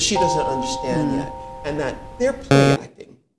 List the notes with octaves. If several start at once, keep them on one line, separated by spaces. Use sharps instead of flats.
C5 G5 A#5
C#3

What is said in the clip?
she doesn't understand mm-hmm. yet, and that they're play acting.